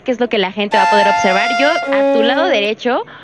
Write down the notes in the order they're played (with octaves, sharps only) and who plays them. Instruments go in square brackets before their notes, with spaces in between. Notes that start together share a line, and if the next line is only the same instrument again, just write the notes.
[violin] F5 A5
F5
C#4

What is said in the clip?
¿Qué es lo que la gente va a poder observar? Yo a tu lado derecho